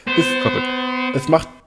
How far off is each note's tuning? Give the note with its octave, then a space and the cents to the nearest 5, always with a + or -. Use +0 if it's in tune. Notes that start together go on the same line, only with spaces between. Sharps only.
B3 +35 C5 +0